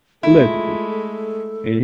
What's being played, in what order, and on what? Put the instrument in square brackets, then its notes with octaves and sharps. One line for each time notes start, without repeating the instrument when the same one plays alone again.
[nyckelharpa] G#3 A3 [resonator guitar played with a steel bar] E4 [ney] F4
[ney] A4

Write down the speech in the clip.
allegedly, and